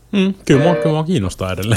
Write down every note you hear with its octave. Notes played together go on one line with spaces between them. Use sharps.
D#3 B3 D5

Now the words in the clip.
Mm, kyllä, mua, kyllä mua kiinnostaa edelleen.